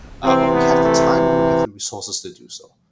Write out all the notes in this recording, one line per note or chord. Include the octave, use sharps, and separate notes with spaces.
C3 E3 C4
B3
A3